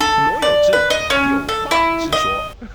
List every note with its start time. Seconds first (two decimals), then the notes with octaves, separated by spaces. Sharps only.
0.01 A4
0.42 D5
0.73 B4
0.90 D#5
1.10 C#4
1.49 A4
1.71 E4
2.12 D#5